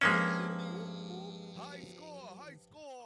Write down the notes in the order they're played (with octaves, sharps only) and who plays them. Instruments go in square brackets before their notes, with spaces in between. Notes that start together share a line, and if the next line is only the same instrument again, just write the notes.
[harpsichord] G2 F3 E5 [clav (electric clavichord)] G#3 A#3 C#4